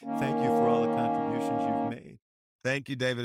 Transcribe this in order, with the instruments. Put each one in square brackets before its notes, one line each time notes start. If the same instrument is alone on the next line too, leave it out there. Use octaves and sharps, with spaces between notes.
[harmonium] D#3 A#3 C#4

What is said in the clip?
thank you for all the contributions you've made. Thank you, David.